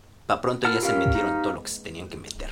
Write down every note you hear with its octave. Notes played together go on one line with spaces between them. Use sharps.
F4 A#4 F#5 A5 F6
C#4 G4 A#4 F5 F6
D#4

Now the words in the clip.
pa' pronto ya se metieron todo lo que se tenían que meter.